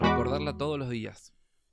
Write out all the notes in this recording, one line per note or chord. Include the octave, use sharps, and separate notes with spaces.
E2 G#3 F#4 B5 D6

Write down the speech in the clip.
recordarla todos los días.